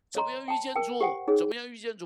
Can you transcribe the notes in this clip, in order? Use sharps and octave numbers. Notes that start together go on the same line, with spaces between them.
C#5 D#5 A#5 C6
G5 A5
A#4 G5
G4 C5 F#5 G5
D#4 G#4 C#5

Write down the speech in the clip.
怎么样遇见主？怎么样遇见主？